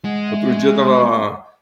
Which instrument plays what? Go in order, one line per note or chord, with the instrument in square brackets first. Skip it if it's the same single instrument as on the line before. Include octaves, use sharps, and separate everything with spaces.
[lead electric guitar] G#3 [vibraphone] F#5
[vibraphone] E5
C#4
B3
G#3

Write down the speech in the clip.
Outro dia eu tava,